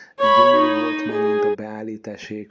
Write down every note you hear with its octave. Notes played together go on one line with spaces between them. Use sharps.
C#5 B5
D#4
G#4